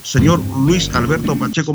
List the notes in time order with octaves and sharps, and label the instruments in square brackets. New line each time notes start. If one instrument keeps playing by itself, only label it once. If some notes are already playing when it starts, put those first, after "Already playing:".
[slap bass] G2 E3 G3 C4
G1 A#2 C#3
D2 A#2 E3 F#3
G3 A3 C#4 D4